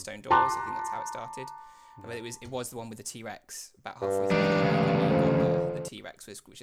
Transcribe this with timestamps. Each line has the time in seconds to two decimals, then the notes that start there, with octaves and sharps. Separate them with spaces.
0.31 A5 A#5 C6 D6 F#6
4.02 G2
4.31 E3 F#3 G#3 D4 D#4
4.63 D2 C#3
5.10 F2